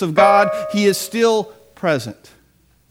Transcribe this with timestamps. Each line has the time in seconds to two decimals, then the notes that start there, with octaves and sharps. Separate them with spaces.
0.17 C#5 D#5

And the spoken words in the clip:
of God, He is still present.